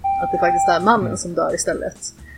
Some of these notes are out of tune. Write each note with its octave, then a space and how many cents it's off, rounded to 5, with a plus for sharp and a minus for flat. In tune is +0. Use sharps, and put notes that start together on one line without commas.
G5 +5